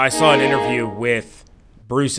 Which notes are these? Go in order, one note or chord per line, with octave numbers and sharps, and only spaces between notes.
A#3 D#4 G#4